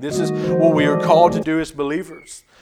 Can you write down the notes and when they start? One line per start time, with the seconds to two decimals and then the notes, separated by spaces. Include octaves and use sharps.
0.09 D#3 G3 A3 F#4 D#5
0.44 F3 F#4 C5
0.75 E3 G#3 A4 C5 D5 D#5
1.26 F#3 A3 G#4